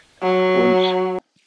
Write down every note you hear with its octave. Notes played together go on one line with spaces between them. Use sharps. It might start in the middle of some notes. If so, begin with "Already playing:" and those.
F#3